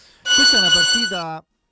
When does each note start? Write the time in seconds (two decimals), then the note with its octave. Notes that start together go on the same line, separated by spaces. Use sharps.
0.27 F#6
0.67 F#6